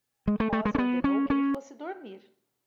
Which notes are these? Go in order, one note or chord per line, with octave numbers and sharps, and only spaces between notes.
G#3
A3
A3
G#3
C#4
B3
C#4
C#4